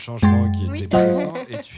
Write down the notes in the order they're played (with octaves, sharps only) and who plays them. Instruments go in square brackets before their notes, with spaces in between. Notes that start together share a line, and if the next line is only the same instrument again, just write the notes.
[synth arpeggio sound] F#2 G#3 G5 C6 A6
F#3 F4 C5 D#5 F5 F#5